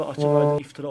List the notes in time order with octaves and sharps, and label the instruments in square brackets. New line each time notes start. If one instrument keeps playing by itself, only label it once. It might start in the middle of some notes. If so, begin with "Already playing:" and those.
[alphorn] D3